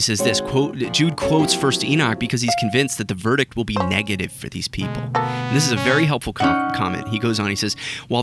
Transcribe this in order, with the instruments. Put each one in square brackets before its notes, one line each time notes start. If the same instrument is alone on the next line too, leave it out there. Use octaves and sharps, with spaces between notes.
[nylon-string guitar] D#3 G#3 C4 F#4 C#5
D2 F3 D4
C#4 F#4 A4 C#5
F3 F#3 A#3 C4 E4 G4
[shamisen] F5
C#4 C5
[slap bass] B2 D3 A3 [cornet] G#3
[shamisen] A#3 F#4 A4 [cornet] B3
[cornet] C#4
[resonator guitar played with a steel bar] C#4 D#4 F#5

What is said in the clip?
says this: "Quote Jude quotes First Enoch because he's convinced that the verdict will be negative for these people." And this is a very helpful com- comment. He goes on. He says, "While